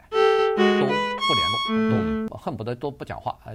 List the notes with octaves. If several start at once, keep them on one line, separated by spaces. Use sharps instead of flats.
G4 A4
G#3 F#4
B4
C#6
A3